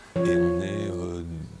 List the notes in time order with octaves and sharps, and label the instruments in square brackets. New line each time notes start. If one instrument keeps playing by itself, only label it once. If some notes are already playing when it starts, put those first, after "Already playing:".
[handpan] F3 C#5